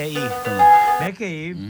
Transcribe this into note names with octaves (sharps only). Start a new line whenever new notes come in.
B3
B3
B3
G#4
B3
B3